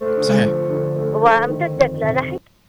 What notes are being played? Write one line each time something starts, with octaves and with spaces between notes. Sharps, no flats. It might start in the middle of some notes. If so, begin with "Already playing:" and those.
Already playing: A3 C5
D3
F3
D3
A3
D3
D#3
F2
C3